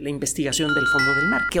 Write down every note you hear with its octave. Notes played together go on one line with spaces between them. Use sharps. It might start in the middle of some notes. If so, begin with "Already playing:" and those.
F#7
F6
F6
B6